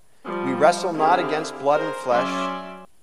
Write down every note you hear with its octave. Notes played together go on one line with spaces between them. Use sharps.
F3 G3
D3 C4 E4 G4 G#4 F5
G#4 A#4 C5
F#3 C#4 D5 E5 C6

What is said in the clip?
We wrestle not against blood and flesh,